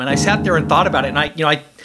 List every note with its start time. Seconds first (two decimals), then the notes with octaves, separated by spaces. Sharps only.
0.10 F1 D#2 D3 G#3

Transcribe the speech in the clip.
And I sat there and thought about it, and I, you know, I,